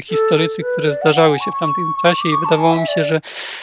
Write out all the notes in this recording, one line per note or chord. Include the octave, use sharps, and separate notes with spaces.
A4
A4
B4
D5
F#5
F#5
G#5
C#6
C#6
D6
C#6
A5
G#5
E5
D5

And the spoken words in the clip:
historycy, które zdarzały się w tamtym czasie i wydawało mi się, że